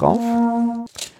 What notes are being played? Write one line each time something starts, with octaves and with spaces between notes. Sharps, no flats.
A#3